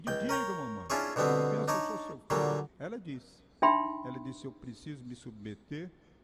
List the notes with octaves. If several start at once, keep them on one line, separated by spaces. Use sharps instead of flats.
C#2 G5
A#4 C#5 G5 A#5
C#4 D4 E4 F4 G#4 C#5
B2 D3 G3 B3 C4
D4 D#4 C#5 D5
A#2 D3 F#3 G3
D4 D#4 E5 G5 B5 C6